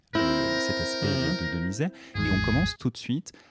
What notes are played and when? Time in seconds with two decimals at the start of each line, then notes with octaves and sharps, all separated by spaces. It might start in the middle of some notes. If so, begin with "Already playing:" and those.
0.15 C4 E4 A#4 G6
2.15 G#1 E2 G#2 G#4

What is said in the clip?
le, cet aspect de, de, misère, et on commence tout de suite,